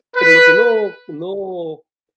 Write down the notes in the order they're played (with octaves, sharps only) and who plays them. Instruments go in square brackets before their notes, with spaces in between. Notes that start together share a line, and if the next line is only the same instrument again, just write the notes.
[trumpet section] B4